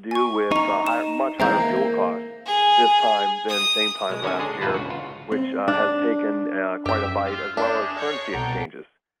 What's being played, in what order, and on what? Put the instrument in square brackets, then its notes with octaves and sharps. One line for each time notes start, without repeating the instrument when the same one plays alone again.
[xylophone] G#5 C#6
[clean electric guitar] D#4 [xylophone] A#5 C#6
[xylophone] E7
[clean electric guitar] E3 G#3 C4 [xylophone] E5 A#5 G6
[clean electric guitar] A#3
[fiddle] G#4
D#6
[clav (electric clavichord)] B2 G#3
D3 C#4 D#4 F#4 G#5
D3 G#3 D4 G#4
A#1 E2 G#2 F4 B4 A5
C#2 F#4
F4
[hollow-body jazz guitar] C4
[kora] D4
[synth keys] F#2 [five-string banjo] G4 G5 [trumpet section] E5
[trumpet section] F4
[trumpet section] G#3 [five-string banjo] D4 [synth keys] E5 A5 G6
[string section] C#5
[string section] C2 B2 A4 [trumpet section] D5 G5 [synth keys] F#5 A#5